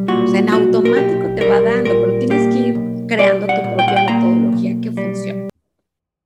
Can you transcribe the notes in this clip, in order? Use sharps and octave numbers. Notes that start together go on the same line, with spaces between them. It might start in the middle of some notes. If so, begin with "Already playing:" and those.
Already playing: B1 G3
A#2 F#4
B1 F#4
A#4
B1 G4
G3 A#4
A#2 A#4
A#3 G4
B1
G3 D5
F#5
A#2
G5
F#5
G5
A#3 A#5
B1
G3